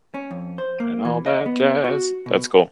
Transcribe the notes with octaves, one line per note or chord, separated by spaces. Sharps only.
C#4
F2
C5
A#3
E3
D#5
B3
F#4
B2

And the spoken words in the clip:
And all that jazz. That's cool.